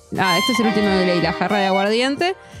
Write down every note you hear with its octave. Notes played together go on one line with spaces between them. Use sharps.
C6
D#4 G4
F#5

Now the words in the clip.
ah, este es el último que leí, la jarra de aguardiente